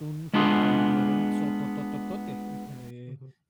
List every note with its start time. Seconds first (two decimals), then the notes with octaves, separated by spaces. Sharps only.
0.34 G#3 B3 D4 F4 G#4